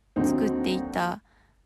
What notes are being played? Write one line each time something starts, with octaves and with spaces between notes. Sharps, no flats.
D#2 D3 F#3 C4 D#4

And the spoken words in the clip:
作っていた